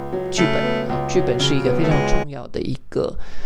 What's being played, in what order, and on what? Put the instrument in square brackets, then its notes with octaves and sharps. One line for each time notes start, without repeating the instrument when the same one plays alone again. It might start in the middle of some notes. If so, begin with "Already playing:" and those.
Already playing: [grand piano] C#2 B3
F#3
[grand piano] C#3 [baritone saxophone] A3
[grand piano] B3
C#2
F#3
C#3
B3
[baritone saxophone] A3
[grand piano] C#2 [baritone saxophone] G#3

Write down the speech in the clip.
剧本啊，剧本是一个非常重要的一个